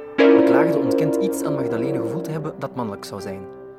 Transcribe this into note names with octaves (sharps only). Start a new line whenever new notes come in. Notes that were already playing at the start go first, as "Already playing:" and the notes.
C#4 E4 F4 A#4 C5 D5